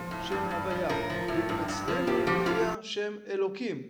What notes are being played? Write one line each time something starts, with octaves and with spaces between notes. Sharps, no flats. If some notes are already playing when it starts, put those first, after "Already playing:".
Already playing: F3
A2
G2
G2
F3
A2 A#4
F3
A2
G2
G2
F3
A2 G4
F3 G4
A2 F4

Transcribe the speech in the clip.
שם הוויה. ואילו אצלנו מופיע שם אלוקים.